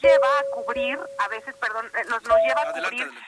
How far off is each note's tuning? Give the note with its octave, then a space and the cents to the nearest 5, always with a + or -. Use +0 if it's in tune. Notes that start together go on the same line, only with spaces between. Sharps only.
C#5 -5
C#5 -5
E5 +5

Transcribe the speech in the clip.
lleva a cubrir, a veces, perdón, eh, nos, nos lleva a cubrir